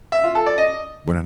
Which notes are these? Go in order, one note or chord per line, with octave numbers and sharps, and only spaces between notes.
E5
F4
A4
D5
D#5